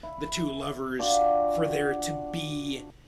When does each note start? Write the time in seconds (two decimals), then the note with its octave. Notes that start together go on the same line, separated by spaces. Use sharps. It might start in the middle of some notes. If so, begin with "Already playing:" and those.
0.03 E4
0.99 D4 F4 F#4 G5
1.66 F#4